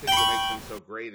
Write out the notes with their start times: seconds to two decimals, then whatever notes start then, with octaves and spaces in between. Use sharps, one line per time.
0.08 G5
0.12 B5
0.17 C#6